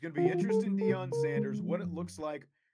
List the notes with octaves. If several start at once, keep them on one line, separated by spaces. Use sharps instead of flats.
E3 F4
F#4
F4
G3
A4
G3
A4
C3
C#3 A#4
G#3
F3
F#2